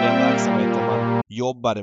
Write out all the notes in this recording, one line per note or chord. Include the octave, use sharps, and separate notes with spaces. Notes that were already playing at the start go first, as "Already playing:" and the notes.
Already playing: A#2 G3 C4 E5 G5
A#2 G3 A#3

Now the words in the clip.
den verksamheten man jobbade